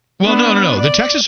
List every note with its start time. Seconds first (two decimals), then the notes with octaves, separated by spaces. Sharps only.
0.25 B3 D4
0.79 D5